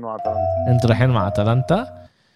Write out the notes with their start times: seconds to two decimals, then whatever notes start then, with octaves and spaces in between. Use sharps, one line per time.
0.19 F5
0.25 F#2 E5 F#5
0.57 B3
0.88 B3
1.20 B3 D#5 F5
1.52 B3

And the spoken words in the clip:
مع أتلانتا. أنتوا رايحين مع أتلانتا؟